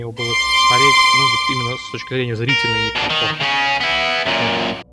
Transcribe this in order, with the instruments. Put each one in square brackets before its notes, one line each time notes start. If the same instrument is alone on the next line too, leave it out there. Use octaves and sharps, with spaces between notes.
[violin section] C6 D6
[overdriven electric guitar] A#4
B2 D4
D#3
C#3 C#4
B3 E4
F#2 A#2